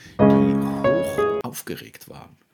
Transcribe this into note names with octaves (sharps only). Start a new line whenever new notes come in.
C#2 C#3 G#3 C#4 D#5
C#5
G#4